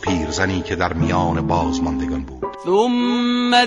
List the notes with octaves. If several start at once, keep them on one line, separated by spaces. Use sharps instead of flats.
G#4 A4 D#5 E5 G#5 A5
D2 E3 A3 E4 C#5
C4 G#4
G4 C#5 B5